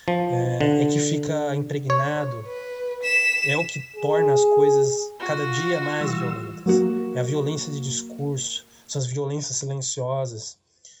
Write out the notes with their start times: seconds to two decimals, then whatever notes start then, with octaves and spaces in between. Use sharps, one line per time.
0.08 F3
0.61 D3
1.90 C#5
2.47 B4
3.03 B6 E7
3.96 G#4
5.20 F4 F#4
6.01 E3 G3 E6
6.66 F#3 A#3 F#4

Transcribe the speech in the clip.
é, é que fica impregnado, é o que torna as coisas cada dia mais violentas. É a violência de discurso, são as violências silenciosas.